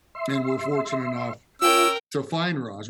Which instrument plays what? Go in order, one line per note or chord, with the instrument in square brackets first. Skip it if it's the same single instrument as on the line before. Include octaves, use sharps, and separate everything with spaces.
[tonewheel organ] E5 C6
[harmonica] C#4 E6 [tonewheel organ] F4 [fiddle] A#4 G5